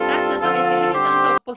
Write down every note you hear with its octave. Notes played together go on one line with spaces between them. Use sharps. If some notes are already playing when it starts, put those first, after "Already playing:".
Already playing: G2 G3 C4 F4 A4
D3 F3 C4 F4 A4
D3 G3 C4 G4 C5